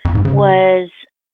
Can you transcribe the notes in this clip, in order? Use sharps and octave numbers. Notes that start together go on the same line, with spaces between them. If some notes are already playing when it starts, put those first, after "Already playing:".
F2
G#2
C#3